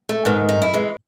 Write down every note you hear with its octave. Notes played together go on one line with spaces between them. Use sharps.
A3
G#2 D#3 B3
D#4
E4
E3 G#3